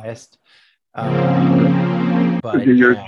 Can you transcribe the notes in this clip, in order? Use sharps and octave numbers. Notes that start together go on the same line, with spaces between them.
C#3 F3 A#3 C4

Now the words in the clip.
biased. Um, yep. But you're, yeah.